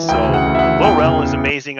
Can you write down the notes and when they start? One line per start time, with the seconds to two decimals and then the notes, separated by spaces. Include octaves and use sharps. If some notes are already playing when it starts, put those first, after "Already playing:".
Already playing: E3
0.09 D2 G5
0.27 C#3
0.34 F#5
0.46 D2
0.55 E5
0.59 F#5
0.65 E3
0.84 E2 G5
1.03 C#3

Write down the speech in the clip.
So Lil Rel is amazing.